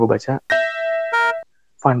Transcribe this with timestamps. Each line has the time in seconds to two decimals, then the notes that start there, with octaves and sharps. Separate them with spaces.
0.50 E5 G6 A#6
1.13 A#4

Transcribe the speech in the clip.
gue baca. Van